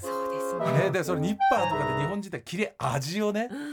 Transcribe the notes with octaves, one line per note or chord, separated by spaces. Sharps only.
C#4 F4 G#4 C5
E3 A#3 G4 B4 D#5 E5
F2
G5
G#2 F#3 C5 G#5 A#5
C2 G#2 G#4 B4 E5 A#5